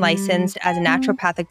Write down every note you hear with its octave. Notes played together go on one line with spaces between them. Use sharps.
G3
G#5
C4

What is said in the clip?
licensed as a naturopathic